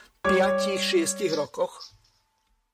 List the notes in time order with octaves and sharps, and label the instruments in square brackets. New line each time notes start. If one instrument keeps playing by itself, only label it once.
[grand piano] G3 C#5 D6 G#6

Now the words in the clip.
5-6 rokoch?